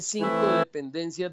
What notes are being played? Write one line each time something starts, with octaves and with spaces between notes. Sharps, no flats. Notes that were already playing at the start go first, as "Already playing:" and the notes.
E3 A3 C4 E4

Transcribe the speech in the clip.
cinco dependencias